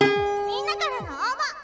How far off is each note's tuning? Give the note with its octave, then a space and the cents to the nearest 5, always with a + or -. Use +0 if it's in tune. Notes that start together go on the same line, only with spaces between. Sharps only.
G#4 -35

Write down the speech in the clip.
みんなからの応募